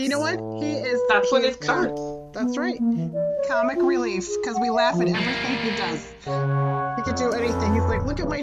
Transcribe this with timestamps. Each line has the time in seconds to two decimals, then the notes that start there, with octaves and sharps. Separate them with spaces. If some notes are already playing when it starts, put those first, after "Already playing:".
0.13 A2
0.85 B4
1.61 D3
2.40 B3
2.79 A#3
2.95 E3
3.13 D5
3.36 C#5
3.52 E5
3.75 F4
4.28 G#4
4.54 F#5
4.73 E5
4.92 F3
5.16 G3 A#3
6.27 C#3 C#5 F#5
7.06 F2
7.41 C#4 A4 B4
7.92 D1
8.18 G#2 C#3 E3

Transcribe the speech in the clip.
You know what? He is. That's he when is it com- That's right. Comic relief because we laugh at everything he does. He could do anything. He's like, look at my